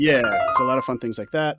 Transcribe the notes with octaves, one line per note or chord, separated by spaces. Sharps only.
F6
F5
E5
D#6
C6